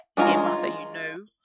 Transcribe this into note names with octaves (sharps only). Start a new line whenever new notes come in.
G#3 D4 F4 C#5 A#5